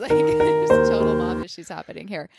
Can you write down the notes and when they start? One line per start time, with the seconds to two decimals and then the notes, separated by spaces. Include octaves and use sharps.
0.10 D#3 A#4
0.40 D#3 A#4
0.70 D#2 C5
1.00 D#2